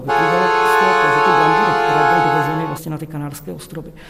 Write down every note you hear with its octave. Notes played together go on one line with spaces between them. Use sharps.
F4 G#4 A4 C#5 F#5 G#5